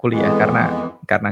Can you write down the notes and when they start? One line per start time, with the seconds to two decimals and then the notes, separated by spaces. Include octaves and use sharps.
0.11 F2 E3 G#3 B3